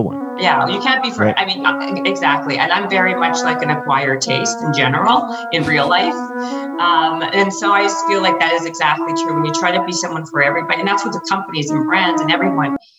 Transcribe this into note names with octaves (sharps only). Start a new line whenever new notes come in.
C#4
B3
C#4
B3
A#3
A#3
B3
A#3
B3
B3
B3
C#4
E4
E4
E4
E4
D#4
E4
D#4
C#4